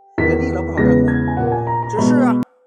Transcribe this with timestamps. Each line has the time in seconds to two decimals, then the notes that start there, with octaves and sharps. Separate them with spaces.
0.18 E2 D#3 A#3 B6
0.77 E2 C#3 G#3 B3 A#6
1.08 G#6
1.28 G#5
1.37 A#2 A#3 F#5
1.47 F#5
1.52 G#5
1.67 A#5
1.83 A#5
1.96 B2 G#3 B3 B5